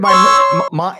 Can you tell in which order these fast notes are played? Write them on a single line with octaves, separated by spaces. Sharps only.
C#6 C6 C#5 E6